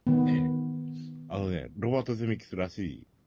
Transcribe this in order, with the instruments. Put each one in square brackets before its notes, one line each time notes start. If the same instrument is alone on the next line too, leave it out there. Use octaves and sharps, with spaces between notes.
[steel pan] D#3 B3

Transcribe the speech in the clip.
ええ。あのね、ロバート・ゼメキスらしい、